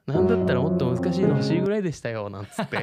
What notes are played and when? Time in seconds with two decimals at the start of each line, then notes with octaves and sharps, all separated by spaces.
0.15 F#2 F#3
0.41 F#2
0.69 F3
0.96 C4
1.22 C#3 G#3
1.49 D#4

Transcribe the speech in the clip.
なんだったらもっと難しいの欲しいぐらいでしたよなんつって。